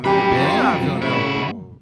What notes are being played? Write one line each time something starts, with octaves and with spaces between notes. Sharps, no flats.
F#2 D4 G4 B5
F2
C#3 E4 F#4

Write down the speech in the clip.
né? Bem, ganhável, bem, né? é o, bom.